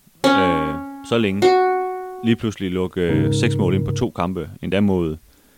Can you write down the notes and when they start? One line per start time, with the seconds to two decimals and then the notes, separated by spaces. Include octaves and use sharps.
0.24 C#4
1.42 F#4
3.08 G#2 C#3 A#4